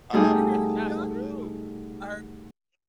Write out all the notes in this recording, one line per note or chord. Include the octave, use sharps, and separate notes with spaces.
B2 G3 A3 D#4 G4 G#4